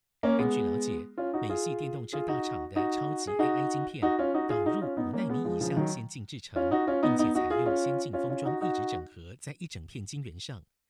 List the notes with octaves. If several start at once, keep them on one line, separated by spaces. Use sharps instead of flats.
A#3 C#4
G#3 B3
C#4 F4
D#4 F#4
F4 G#4
F4 G#4
D#4 F#4
D#4 F#4
G#4
D#4 F#4
D#4 F#4
C#4 F4
D#4 F#4
F4 G#4
D#4 F#4
C#4 F4
B3 D#4
A#3 C#4
G#3 B3
F3 G#3
C#3 F3
D#3 F#3
C#4 F4
D#4 F#4
C#4 F4
B3 D#4
B3 D#4
D#4 F#4
F4 G#4
C#4 F4
C#4 F4
C#4 F4
D#4 F#4
D#4 F#4